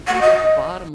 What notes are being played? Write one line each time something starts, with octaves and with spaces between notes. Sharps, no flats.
F#5
F#4
D#5